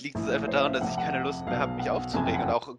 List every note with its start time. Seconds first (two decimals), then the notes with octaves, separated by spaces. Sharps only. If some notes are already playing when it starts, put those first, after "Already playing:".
0.15 A#1 A2 E3
0.48 C5
0.60 E5
0.65 F5
0.81 F1 F2 C3 F#5
0.98 F#5
1.47 B1 B2 F5
1.79 F#5
2.13 F#1 F2 C3 G#5
2.25 G5
2.36 F#5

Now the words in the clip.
liegt es einfach daran, dass ich keine Lust mehr habe, mich aufzuregen und auch